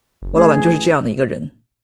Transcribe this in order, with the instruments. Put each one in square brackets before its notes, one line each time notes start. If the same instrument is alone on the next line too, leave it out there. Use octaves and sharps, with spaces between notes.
[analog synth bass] F#1
[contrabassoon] A1 [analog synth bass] A3 [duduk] G#4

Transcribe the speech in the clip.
我老板就是这样的一个人，